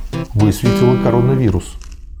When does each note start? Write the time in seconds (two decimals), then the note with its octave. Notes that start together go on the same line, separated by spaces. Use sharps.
0.13 C3 E3
0.39 D3 F#3
0.66 E3 G3